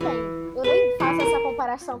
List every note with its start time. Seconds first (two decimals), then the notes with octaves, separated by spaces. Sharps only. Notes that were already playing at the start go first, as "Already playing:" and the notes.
0.01 E3
0.64 B4
1.00 E3
1.20 A#4